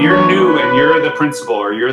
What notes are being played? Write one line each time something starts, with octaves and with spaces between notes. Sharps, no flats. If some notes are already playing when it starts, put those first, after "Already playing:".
Already playing: E3 A#3 D4
C#5
B4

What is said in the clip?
you're new and you're the principal or you're